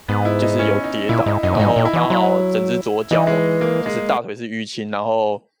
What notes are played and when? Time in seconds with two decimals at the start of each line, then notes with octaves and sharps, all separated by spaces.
0.08 G#2 B3
0.25 E4
0.42 D#4
0.59 C#4
0.84 D#4
1.09 A#2 E4
1.26 G#2 D#4
1.43 F#2 D#4
1.59 G#2 D#4
1.76 A#2
1.85 E4
1.93 E3
2.10 F#3
3.11 E3 D#4
3.27 G#3
3.61 A#3
3.86 G#3